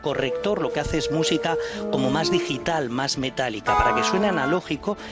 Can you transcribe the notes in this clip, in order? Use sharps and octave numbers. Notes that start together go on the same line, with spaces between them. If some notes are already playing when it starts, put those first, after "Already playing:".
B4
B4
A#4
A#4
A#4
G#3
F4
G#4 B4 F#5
A3
F5